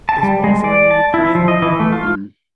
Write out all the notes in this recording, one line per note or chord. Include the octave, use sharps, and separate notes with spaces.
A5
G3
G#3
D5
A5
E4
F3
D#5
E3
A3
F4